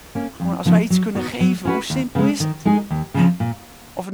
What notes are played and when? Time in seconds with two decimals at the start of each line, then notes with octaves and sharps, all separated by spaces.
0.15 A#3 C#4
0.40 F2
0.65 C#3 F3 B3 D#4
0.90 F#3
1.15 B3 D#4 F#4
1.40 F#3
1.65 C#4 F#4 B4
1.90 D#2
2.15 C#3 G#3
2.40 D#3
2.65 G#3 D#4 G#4
2.90 D#2
3.14 C#3 F3
3.40 A#2